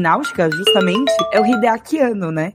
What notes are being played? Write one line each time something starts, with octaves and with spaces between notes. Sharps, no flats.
F6
F#6
A4
F6
C6
E5
D6
F#5
F6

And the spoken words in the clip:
Náutica, justamente, é o Hideaki Anno, né?